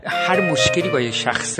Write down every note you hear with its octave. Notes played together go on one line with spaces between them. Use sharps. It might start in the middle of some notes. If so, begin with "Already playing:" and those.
F3 G#3 F5
D3 F3 D#5
C3 D#3 D#5
A#2 D3 D5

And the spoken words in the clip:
هر مشکلی با یه شخص